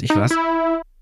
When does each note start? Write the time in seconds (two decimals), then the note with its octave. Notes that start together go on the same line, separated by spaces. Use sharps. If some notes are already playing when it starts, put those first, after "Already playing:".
0.10 D#4
0.30 E4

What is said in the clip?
ich was.